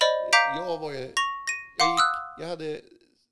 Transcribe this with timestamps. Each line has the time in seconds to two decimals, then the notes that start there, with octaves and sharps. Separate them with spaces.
0.01 C5 D5 D#5 B5
0.33 F5 A#5 D6 G6 B6 D7
1.17 C#6 A#6 F7
1.47 A#6 D#7
1.80 F5 F#5 C6 D6
1.97 D#6 E6 F#6